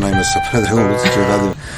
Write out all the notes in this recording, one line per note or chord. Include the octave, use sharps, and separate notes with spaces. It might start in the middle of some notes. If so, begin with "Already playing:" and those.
G5
B2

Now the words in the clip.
naime sa Predragom Lucićem radim